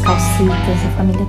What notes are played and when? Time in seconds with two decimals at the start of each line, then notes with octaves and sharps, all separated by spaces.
0.06 F3 E5 G#5 D#6
0.49 C2 E3 B3 F5 F6 F#7